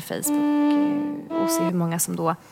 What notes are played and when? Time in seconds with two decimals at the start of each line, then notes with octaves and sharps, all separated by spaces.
0.26 D4
1.32 E4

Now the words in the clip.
Facebook eh, och se hur många som då